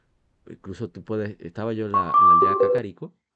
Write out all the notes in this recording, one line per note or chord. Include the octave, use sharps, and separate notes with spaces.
C#6
D6
G4
B4